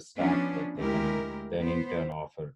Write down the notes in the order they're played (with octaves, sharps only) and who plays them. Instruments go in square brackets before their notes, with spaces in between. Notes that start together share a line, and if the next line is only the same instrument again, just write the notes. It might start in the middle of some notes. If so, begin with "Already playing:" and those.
[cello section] F3 B3 C#4 D4
D2 G#3 E4 G4 A#4
B3 C5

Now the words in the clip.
stack that they can then in turn offer